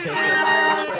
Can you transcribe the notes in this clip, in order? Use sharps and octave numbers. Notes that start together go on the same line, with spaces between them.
G#3 D#4 G4 A#5
A#5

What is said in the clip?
test